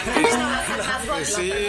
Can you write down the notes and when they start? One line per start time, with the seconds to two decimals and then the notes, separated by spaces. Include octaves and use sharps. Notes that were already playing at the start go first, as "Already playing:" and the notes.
0.16 D#4
0.24 A#4
0.32 B3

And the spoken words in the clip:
sí,